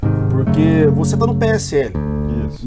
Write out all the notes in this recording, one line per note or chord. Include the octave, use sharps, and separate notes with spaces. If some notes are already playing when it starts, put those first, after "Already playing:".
G#2 C3 D#3
F#2 C#3 F#3 A3
D2